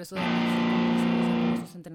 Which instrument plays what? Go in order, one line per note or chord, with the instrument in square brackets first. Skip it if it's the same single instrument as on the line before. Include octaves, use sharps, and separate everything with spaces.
[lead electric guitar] F2 A#2